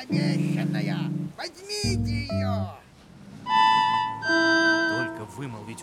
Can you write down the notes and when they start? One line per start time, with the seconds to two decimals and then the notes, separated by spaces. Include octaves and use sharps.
0.10 D3 F3 G3 D4 E4
1.84 B1 G#2 A#3
2.30 G2 G3 E5
3.49 A5 B5
4.24 E4 G6